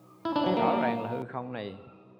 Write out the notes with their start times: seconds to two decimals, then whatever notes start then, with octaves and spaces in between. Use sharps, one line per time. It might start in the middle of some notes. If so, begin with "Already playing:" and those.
0.25 E4
0.36 D4
0.46 F#3
0.57 A#3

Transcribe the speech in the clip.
rõ ràng là hư không này